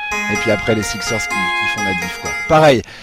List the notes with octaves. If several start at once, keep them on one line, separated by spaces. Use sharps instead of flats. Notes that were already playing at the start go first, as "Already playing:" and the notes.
Already playing: G#5
G#3
G#4 F5
A#4
G#4
F4 G#5
G#4 G#5
A#4 F5
G#4 F5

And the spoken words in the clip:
et puis après les Sixers qui, qui, font la diff quoi. Pareil,